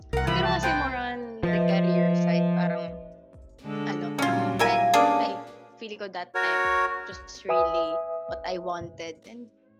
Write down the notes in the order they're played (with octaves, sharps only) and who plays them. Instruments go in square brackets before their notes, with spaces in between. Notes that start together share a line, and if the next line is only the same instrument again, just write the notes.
[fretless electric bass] C2 [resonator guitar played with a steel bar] A#4 F#5
[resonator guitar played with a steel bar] E3 F3 [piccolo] B5
[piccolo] A5
[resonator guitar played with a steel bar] B3 C4 C5 [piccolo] G5
[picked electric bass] F3 [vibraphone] B4 D#5 E5
[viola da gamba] D3 G#3 A4
[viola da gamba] A#2 F#3 G3 [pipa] C#4 F4
[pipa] E4 A#4 G#5 [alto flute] F5
[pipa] A#3 D4 G#4 [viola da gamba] C#4 B4
[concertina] F#4 A#4 C#5
[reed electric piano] B4 E5 G#5 D#6